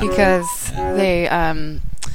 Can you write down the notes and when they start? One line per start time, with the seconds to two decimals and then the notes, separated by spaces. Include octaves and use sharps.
0.02 C#4 F#4 C#5 C#6
0.28 C#6
0.39 B5
0.76 C#4 F#4 C#5 G#5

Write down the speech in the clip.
because Yeah. they um